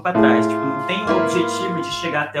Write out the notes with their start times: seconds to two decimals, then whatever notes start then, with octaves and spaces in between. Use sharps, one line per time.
0.15 A2 F4 G#4 E5
1.07 A#3 E4 B4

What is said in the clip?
para trás. Tipo, não tem um objetivo de chegar até